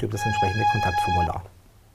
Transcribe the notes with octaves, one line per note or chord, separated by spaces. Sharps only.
G#5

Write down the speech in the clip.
über das entsprechende Kontaktformular.